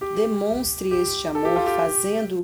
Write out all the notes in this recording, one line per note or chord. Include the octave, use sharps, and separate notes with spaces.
G4
G4
A4
G4
F4
G4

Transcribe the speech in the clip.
demonstre este amor fazendo o